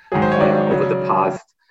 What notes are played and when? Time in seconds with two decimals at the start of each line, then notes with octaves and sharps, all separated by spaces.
0.12 G#2 D#3 F#3 G#4
0.22 C5
0.32 C#5
0.40 G#2 D#3 F#3 D5
0.71 C#3 F#3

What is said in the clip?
uh, over the past